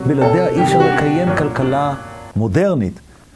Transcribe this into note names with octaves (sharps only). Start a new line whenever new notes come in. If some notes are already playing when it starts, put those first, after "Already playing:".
Already playing: C3 F#3
A4
C3 D#3 G3 G4
G4
F#4
D4
A#2 F#3
D4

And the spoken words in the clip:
בלעדיה אי אפשר לקיים כלכלה מודרנית.